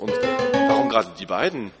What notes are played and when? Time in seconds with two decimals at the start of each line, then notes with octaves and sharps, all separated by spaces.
0.08 B3
0.23 C4
0.39 B3
0.54 C#4
0.69 C#4